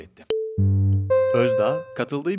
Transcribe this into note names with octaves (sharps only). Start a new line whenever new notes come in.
G2
C5